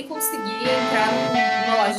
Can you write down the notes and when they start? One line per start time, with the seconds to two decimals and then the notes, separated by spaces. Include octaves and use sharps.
0.15 A4
0.65 D#2 C3 E5
1.35 A3 F#5 B6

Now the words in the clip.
e consegui entrar num, numa loja